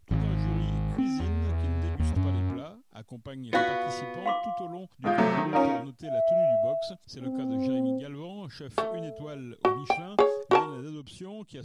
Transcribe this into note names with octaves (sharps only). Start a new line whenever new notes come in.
G#1
C4
E2
D#2
F#2
B3 F4 F#4 D5 F5
F5 C6 D6
A1 B2 G#3 F4 G6
C3 F#3 A3
D#3
C#4 D#4 F4 A#4
E5
C4
A3
F#4
G5
G#4 C#5
F#4 A#4 A5